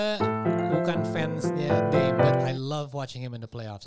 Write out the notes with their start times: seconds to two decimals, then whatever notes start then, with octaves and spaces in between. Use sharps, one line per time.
0.20 A2 A4
0.45 F3 E5
0.59 F5
0.70 F3 C5 E5
0.95 A2
1.19 B3
1.44 F3
1.70 A2 B4 D5
1.93 F3 C5 E5
2.18 C3 B4 D5